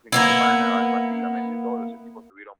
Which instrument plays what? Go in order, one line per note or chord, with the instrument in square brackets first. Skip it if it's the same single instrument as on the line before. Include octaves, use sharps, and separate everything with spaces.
[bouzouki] A#3 B3 E4